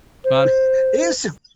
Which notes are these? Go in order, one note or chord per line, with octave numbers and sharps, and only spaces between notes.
C5